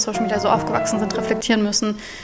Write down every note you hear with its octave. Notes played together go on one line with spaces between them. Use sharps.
F#3 F5
G#2
D#3
A2 E5
F#3
A3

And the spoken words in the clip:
Social Media so aufgewachsen sind, reflektieren müssen,